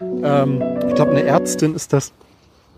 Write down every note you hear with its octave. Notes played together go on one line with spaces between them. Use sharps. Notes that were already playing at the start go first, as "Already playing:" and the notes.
Already playing: F#3 E5
B3
B3
C#3 E5
D5
B3
C#5
F#3 C#5
D4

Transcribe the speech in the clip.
ähm, ich glaube, eine Ärztin ist das.